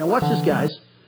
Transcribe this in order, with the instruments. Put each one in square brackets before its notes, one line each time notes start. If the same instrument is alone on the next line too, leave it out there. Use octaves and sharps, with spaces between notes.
[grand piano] D3 [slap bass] E3
[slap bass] G3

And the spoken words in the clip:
Now watch this, guys.